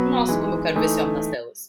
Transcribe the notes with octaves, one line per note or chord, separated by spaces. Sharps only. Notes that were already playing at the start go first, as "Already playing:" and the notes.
Already playing: B2 F#3 B3 F#4 B4
E3 G#3 D#4
E3 A3 D#4